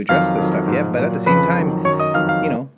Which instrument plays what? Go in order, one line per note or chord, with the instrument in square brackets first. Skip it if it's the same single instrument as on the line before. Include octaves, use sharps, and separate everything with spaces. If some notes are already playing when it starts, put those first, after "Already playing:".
[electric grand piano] F2 D#3 F#3 F5 F6
F2 D#3 F#3
G#2
F3
A#2 F#3
F2 C#3 F3 B4 B5
F2 D#3 F#3
F#2 D#3 F#3 C#5 C#6
D#5 D#6
F2 D#3 F#3 F5 F6
F5 F6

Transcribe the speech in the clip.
address this stuff yet, but at the same time, you know